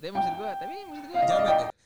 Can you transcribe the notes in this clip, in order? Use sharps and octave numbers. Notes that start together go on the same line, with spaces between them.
G5
F5
D#5
D5
D#5
G5